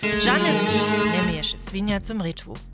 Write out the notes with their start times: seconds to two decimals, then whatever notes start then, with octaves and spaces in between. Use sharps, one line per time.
0.03 G#3 A3
0.25 F#3
0.46 D#3
0.68 G#2
0.90 A3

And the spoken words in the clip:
żadne z nich nie miesze swinia zum rytwu.